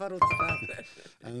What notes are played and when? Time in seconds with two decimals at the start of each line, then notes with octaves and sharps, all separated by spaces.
0.22 C6
0.31 D7
0.40 D#6
0.49 E7